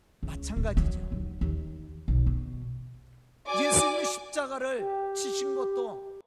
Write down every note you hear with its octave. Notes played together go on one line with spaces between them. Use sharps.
C#2
D1
F#3
D#2
D#2
B1
B2
F#4 D5 G#5 D6
G4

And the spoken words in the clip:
마찬가지죠. 예수님이 십자가를 치신 것도